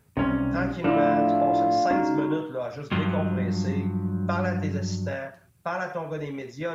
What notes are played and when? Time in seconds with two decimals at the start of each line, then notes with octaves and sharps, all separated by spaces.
0.17 B1 C3 G3 C#4
0.84 A2 F3 A3 D4 E4 F4 A4
1.91 G#3 C#4 D#4 F#4
2.91 G2 F3 F#3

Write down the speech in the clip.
tranquillement, tu passes 5-10 minutes là, à juste décompresser, parler à tes assistants, parler à ton gars des médias.